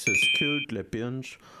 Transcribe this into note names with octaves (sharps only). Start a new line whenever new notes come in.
D7
D#7
G7